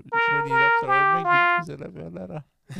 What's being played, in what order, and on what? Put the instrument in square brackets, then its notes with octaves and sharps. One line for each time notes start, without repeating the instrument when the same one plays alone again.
[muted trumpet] A#4
A#4
G4
F4